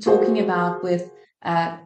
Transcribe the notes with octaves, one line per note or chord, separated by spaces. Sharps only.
F4 F#4 G#4 A#4 C5